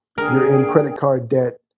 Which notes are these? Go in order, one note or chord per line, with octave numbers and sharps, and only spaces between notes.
D3 A#3 D4 G#4 A#4 G5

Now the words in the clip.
you're in credit card debt,